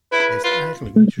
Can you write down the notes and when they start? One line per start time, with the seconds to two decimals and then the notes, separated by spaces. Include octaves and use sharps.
0.12 E4 B4
0.44 F4 B4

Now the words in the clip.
heeft eigenlijk niet mhm.